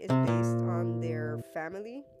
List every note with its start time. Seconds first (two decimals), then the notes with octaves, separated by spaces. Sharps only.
0.10 C3
0.27 A#2